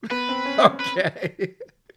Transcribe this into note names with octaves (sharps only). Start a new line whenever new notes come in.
B3 B4
C4
C#4
B4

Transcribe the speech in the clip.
okay.